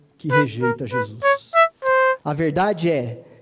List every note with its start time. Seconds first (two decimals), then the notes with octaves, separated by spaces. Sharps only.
0.31 B4
0.62 A#4
0.92 B4
1.24 C#5
1.55 E5
1.84 C5